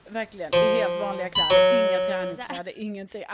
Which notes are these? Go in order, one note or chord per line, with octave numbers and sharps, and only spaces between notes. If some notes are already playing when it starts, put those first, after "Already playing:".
F3
B5
F#3